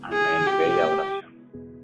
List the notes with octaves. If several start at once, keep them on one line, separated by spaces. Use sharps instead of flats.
G#4
G4